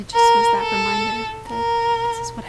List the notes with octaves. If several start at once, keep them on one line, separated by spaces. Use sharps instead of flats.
A#4
A4
A#4